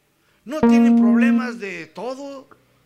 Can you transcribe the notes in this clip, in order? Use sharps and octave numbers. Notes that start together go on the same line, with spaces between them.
A#3